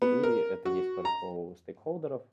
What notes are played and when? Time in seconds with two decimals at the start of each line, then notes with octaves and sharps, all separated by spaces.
0.02 B3
0.23 A#4
0.66 F#4
1.05 A#5